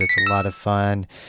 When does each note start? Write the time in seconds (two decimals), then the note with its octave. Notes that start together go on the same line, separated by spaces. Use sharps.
0.01 C#7
0.09 B6
0.18 A#6
0.26 E6